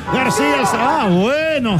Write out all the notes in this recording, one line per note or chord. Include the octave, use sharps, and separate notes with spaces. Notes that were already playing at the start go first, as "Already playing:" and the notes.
G3 C#4 B4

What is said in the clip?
García. Ah, bueno.